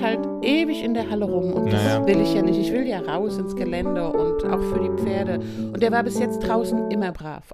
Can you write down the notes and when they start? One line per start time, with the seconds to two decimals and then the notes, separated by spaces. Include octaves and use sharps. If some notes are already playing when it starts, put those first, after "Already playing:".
Already playing: G3 C#4
0.13 D4
0.41 A3
0.70 E4
0.98 F#2
1.28 F#3
1.56 A3
1.85 C#4
2.13 E3
2.42 A3
2.70 C#4
2.99 G4
3.28 G3
3.57 B3
3.85 D4
4.14 A4
4.43 G3
4.72 F#2
5.00 A2
5.28 A2
5.58 A2
5.86 G3
6.15 A3
6.43 F#3
6.72 A3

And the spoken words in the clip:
halt ewig in der Halle rum. Und das Naja. will ich ja nicht. Ich will ja raus ins Gelände und auch für die Pferde. Und er war bis jetzt draußen immer brav.